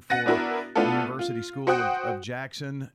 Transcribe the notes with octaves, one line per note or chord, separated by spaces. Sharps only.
F#5 F#6 A6 A#6 D#7
B3 D4 E4 F#4 A#4
A3 B3 D4 E4 F4 A4
F4
F#4 C5 F#5 G5 D#6 F#6